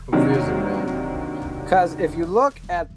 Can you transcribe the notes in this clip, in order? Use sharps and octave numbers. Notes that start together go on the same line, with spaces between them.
D#2 C3 D#3 F#3 D4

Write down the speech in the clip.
confusing, man. Because if you look at